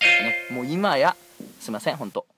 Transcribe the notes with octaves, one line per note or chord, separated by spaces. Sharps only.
F4 C5 C#5 D#5 F5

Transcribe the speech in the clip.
ね、もう今や、すいません、ほんと。